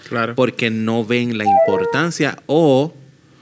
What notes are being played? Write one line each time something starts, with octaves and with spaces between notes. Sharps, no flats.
G5
E5
A#4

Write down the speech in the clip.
Claro. Porque no ven la importancia o